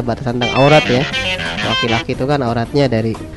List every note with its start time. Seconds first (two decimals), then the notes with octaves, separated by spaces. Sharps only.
0.43 G4
0.56 A5
0.68 B3
0.85 G2
1.00 C#2
1.13 C4
1.25 F#3
1.38 E2
1.57 G#2
1.70 C5
1.88 E3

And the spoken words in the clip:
batasan tentang aurat ya. Laki-laki itu kan auratnya dari